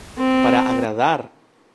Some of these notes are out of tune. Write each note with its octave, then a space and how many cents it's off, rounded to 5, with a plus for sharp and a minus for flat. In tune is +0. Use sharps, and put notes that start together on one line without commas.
C4 -10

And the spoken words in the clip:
para agradar